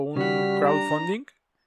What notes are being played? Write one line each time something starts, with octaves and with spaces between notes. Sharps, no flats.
C#3 G3 F#4 F6 B6
D4 A#5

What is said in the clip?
un crowdfunding.